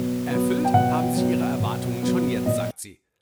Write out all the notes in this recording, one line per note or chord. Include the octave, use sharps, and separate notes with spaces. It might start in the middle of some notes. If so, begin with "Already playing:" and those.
Already playing: B2 F#3 B3
F#3 B3
G5
B2 F#5
F#3 B3
B2
F#3 B3
A#2 D#5